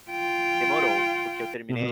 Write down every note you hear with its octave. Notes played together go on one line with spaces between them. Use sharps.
F4 G5